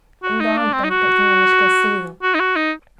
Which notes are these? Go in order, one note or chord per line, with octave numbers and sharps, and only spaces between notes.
F#4
D#4
D4
C4
D#4
F#4
F#4
D#4
F#4
D#4